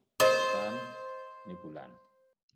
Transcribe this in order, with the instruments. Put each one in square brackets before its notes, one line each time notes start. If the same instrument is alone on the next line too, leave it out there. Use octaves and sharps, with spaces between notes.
[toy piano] A#4 D#5 [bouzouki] C5